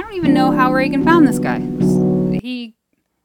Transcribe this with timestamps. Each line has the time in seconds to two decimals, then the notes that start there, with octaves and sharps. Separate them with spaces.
0.23 E3 G3 A#3 D4 F4
1.01 D3 F#3 B3 D#4 F#4
1.80 D3 F#3 B3 D#4 F#4